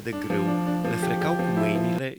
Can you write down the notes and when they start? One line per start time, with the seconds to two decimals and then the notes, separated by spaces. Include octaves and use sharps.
0.13 D4
0.30 F3
0.48 D4
0.66 D4
0.84 F3
1.02 G4
1.21 G4
1.39 F3
1.57 E4
1.75 F3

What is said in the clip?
de grâu, le frecau cu mâinile